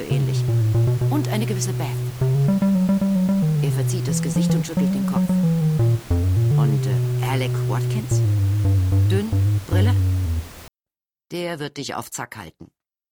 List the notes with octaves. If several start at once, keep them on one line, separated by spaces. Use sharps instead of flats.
C#3
C3
B2
A#2
A2
A#2
B2
B2
C3
C#3
G3
G3
F#3
G3
G3
F#3
G3
D#3
D3
C3
B2
E3
F3
E3
F#3
G3
F#3
F#3
F#3
E3
D#3
A#2
F2
F#2
A#2
D3
C#3
C3
B2
A#2
G#2
G2
G#2
G2
F#2
G2
G#2
G2
G#2
G2
F#2
E2